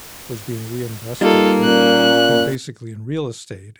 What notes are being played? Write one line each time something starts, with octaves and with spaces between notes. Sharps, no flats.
G3 A#3 D#4 F4 A4
A#2 C#4 F#6